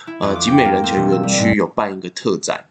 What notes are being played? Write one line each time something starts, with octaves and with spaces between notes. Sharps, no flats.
E4
F2
D6
G5
A#3
C4
E1
E6
G3
G#2